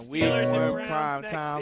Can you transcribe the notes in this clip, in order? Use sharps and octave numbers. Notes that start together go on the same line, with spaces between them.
B2 C#5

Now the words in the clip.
Steelers Week and Browns prime next time.